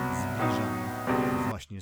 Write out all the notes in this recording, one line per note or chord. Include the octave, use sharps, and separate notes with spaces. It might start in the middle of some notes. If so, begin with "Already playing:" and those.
Already playing: C2 B2 F#3
A2 F#3 B3 D#4
C#2 B2 G3 C4